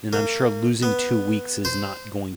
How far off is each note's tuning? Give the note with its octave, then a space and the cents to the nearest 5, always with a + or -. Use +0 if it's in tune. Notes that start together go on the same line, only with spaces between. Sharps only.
A#3 -35
B3 +0
C5 -20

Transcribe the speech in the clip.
and I'm sure losing two weeks is not going